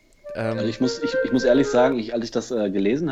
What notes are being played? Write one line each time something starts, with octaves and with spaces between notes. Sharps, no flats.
D5
D5
C5
A#4
A#4
C5
C5
A#4
G#4
A#4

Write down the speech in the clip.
Ähm, Also ich muss, ich, ich muss ehrlich sagen, ich, als ich das äh, gelesen